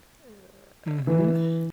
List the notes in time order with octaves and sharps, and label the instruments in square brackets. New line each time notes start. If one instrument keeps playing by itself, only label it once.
[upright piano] E3